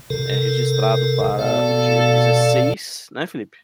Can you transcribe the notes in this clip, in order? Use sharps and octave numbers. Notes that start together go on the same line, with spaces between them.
C3 A4 A#4
B2 A4 D5 F5